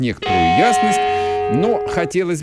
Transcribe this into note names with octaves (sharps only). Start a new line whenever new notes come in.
G#4 F#5